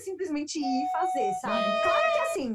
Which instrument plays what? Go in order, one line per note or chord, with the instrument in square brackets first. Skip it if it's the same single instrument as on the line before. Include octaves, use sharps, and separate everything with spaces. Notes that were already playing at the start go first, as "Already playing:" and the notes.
[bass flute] F#5
[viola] D#5 [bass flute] E5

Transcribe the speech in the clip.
simplesmente ir fazer, sabe? Uhum. Claro que assim,